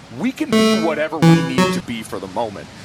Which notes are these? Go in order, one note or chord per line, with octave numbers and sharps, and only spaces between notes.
A3
E3
F#3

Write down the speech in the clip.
we can be whatever we need to be for the moment.